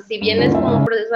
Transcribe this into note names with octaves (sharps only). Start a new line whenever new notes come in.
G2
D#2 A2 D3 C#4 F4
D#4 E5
G#2 C#3 G#3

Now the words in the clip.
si bien es como un proceso